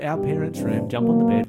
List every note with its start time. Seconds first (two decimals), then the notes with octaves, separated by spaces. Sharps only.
0.14 G2 B2 G3 G4
0.54 G2 C#3 E3 C4 D4
0.97 B2 F#3 A#3